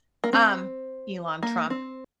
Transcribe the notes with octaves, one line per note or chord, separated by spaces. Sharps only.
A#3
C4
A#3
C4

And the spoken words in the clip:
um Elon Trump.